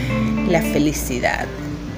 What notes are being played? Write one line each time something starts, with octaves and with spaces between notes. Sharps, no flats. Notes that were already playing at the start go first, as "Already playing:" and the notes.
Already playing: B2 C4
A3 C5
D4
A3
D4